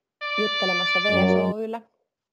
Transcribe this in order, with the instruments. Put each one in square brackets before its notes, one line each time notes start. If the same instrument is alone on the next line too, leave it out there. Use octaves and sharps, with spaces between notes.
[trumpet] D5
[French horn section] F#2 F#3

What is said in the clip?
juttelemassa VSOYllä.